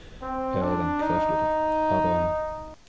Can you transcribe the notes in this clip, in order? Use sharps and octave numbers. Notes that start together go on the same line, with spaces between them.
C4
D4
D#4